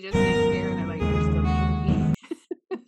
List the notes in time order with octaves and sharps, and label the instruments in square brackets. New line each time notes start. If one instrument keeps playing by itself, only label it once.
[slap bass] G#1 F#2 F3 B3 [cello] A#4
[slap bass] D#2 C#3 G#3 [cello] G#4
[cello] F#4
[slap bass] F2 D#3 G#3 B3